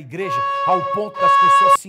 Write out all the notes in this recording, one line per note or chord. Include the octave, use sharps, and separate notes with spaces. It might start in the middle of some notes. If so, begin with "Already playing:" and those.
C#5
C#5